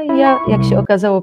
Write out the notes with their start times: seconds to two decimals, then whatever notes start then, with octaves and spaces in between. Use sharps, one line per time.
0.09 E4
0.26 C#6
0.47 C2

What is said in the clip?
i ja, jak się okazało,